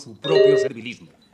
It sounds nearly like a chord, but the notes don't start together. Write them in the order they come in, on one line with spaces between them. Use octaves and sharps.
C#5 G4 G#4 D#5